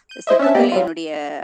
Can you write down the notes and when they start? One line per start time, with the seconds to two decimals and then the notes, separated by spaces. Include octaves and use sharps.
0.09 G6 D#7
0.27 E4 C5 D#5 E5
0.39 C#4 D4 E5 A5
0.55 A#3 B3 G4 D5 D#5
0.72 F#3 G3 F4